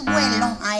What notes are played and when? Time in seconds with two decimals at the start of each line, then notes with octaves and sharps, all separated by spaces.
0.07 G#2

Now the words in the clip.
vuelo a